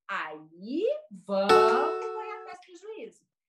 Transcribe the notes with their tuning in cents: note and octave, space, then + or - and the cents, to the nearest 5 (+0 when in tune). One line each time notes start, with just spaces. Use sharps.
F#4 +0 A4 +0